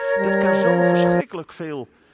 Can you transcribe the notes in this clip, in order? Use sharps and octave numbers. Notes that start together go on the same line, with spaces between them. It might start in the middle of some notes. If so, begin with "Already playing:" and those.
Already playing: A#4 C#5
G3
F3